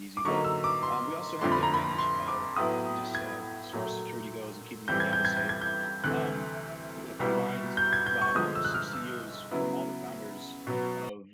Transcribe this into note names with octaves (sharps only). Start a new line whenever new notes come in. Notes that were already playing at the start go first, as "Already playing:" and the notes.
D6
D3 F#3 A#3 D#4 C#6
E6
D6
C6
F2 D3 F3 A3 D4 C6
B5
A#5
B5
C6
D6
A2 F#3 B3 E4 D#6
G#6
A#2 F#3 A3
A2 E3 G3 C4 E4 G6
G#6
G6
G#6
G6
G#6
G6
D2 C3 E3 A3 F#6
C2 B2 G3 B3 E4
G6
G#6
G6
C#6
D3 F3 G#3 D#6
E6
F#6
F6
E6
C#3 F#3 B3 E4
B2 F#3 B3